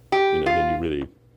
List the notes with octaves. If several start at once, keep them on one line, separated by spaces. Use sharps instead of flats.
G4
F4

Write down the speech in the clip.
you know, then you really